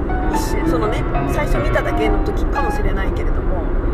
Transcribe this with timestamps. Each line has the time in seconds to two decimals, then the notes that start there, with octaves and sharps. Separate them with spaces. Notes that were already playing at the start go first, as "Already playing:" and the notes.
0.09 F#5
0.22 D#3
0.34 A5
0.64 E3
0.82 C2
1.14 C#3
1.55 B2
1.87 D#2
2.03 G4
2.55 G#5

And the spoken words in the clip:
一瞬そのね最初見ただけの時かもしれないけれども